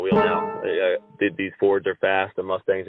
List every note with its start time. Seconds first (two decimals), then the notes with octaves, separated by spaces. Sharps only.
0.12 G#3 A4